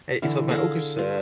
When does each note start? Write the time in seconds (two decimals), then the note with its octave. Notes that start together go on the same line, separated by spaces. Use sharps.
0.22 D3 E3
0.49 G#4 A4 F5 A#5
0.98 F4